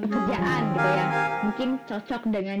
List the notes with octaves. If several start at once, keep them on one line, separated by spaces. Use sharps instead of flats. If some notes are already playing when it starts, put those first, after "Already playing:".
Already playing: G#3
C#4 G#4
G3 G#3
F3 C#4
D#3 G#4
C4
G4 A#4 F5 G#5
C4
G4 A#4 F5 G#5